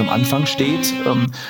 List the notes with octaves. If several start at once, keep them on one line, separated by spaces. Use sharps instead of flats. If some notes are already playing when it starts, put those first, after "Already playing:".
Already playing: C#4
B3
C4